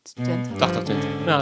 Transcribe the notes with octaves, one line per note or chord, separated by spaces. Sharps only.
B2
G2 F3
G#2 D3 C#4